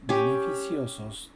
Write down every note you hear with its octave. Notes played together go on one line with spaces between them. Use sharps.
C#4 G4